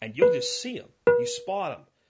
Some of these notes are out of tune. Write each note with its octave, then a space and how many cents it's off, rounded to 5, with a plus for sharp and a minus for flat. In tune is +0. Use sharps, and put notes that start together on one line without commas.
B4 -10
B4 -40